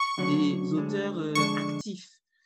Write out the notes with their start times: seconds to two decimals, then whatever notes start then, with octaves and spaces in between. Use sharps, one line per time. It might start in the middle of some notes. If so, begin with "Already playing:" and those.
Already playing: C#6
0.18 D2 D3 F#3 C#4
0.76 D2 D3 G#3
1.35 F2 D3 G#3 D4 C#6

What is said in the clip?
des auteurs euh, actifs.